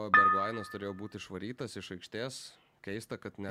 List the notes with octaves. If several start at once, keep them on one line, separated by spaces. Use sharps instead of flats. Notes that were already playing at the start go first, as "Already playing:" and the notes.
D#6 A6